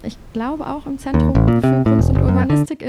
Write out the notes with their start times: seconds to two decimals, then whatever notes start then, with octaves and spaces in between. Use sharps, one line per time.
1.14 D#2
1.35 A1
1.48 A#2
1.64 C3
1.86 A2
1.99 E1
2.15 F#1
2.28 F#2
2.50 D3